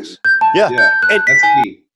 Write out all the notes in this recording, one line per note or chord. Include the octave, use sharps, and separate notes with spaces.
G6
A5
G6
F#6
B6
G#5